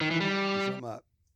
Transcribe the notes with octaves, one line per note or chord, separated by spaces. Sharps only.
D#3
E3
G3